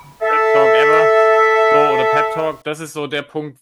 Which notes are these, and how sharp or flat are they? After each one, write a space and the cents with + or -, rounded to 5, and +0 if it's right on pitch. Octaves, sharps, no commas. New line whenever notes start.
A4 +0 E5 -5